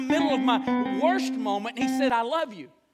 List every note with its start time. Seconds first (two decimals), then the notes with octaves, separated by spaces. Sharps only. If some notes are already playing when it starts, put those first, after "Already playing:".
0.10 D4
0.19 C#4
0.29 C4
0.67 B3
0.85 C4
1.81 C4